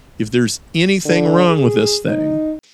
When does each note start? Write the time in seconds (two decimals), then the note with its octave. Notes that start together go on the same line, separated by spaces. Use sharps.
1.06 D3
1.48 G#4
2.07 D#4